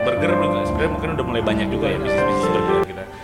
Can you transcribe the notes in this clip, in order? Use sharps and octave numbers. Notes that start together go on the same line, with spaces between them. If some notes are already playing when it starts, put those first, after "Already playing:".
Already playing: F3 D5
G2
C5
F3
A2
F3
F3
C2
G3
G3
D5
D3 C5
F2 A4
G3 G4